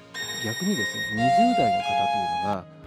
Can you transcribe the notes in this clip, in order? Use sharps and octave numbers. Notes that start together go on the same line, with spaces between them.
A#6
F5
G#5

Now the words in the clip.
逆にですね20代の方というのが